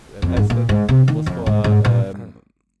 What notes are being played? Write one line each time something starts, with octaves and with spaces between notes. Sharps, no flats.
F2
G#2
A#2
G#2
C3
D#3
F2
G#2
G#2
A#2